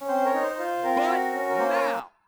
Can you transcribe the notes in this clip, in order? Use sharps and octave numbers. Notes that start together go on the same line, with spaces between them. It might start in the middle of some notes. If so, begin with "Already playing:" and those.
Already playing: C#4
C4 C5
A#4 C#5
D#4
C5
F4 C5
C4 A#4
F#4
C#4
A#4
A#3 C5
A#4 C#5
A#3